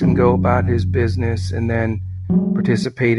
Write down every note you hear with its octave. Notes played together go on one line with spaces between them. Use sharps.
F#1 D#3 F#3 C#4
F#3 G#3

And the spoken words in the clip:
and go about his business, and then participate